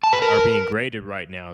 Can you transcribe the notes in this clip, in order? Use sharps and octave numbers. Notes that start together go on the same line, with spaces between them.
A5
B4
A#4